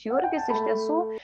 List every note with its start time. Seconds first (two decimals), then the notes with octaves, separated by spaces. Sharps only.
0.10 F#5
0.24 G5
0.37 A5
0.50 A3 B5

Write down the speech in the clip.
Jurgis iš tiesų